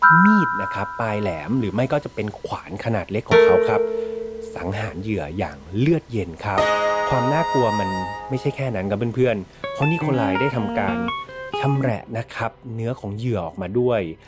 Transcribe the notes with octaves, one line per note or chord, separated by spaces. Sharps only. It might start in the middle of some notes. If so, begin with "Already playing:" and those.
B5 E6 F6 G6
A3 A#4
G#2 G#3 D#5 A#5
C#5
A5
D#3
C#4
A#4
A#3
A#3
C#6
C5
G#4
C#4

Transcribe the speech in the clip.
มีดนะครับปลายแหลมหรือไม่ก็จะเป็นขวานขนาดเล็กของเขาครับสังหารเหยื่ออย่างเลือดเย็นครับความน่ากลัวมันไม่ใช่แค่นั้นครับเพื่อนๆ เพราะนิโคลายได้ทำการชำแหละนะครับ เนื้อของเหยื่อออกมาด้วย